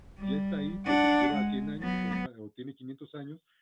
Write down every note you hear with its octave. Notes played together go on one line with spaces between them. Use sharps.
G3
D4 F#5
G#3
F#3 B3